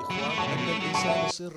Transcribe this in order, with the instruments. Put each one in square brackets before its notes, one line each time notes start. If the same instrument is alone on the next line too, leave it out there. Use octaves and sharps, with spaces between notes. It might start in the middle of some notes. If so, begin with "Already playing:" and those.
Already playing: [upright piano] B5 E6
[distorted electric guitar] F#3
A3
A3
[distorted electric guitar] F#3 [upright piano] A5 C#6
[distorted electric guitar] C#3
B2
A3
F#3
[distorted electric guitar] F#3 [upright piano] A5 C#6
[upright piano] E5 A5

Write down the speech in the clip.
إخواني أن الإنسان يصير